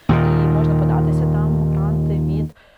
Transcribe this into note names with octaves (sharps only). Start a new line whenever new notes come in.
D#2 A#2 D#3